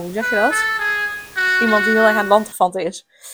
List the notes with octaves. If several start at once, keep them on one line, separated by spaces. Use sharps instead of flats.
B4
A4
G#4
F#4
F#4
F#4